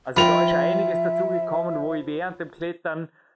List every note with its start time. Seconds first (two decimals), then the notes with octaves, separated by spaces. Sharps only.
0.17 F3 F4 D#5 E5 G5 B5 F7